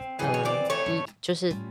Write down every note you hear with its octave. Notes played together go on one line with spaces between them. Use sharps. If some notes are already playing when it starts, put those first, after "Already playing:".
Already playing: C4
E3 G#4
C#5
C4 D5
A3 C#5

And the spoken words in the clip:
呃，一就是